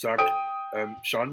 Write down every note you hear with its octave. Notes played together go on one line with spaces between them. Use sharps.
G5 D#6 D7